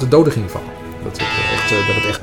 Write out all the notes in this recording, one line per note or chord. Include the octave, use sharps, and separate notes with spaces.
E4 A5
E4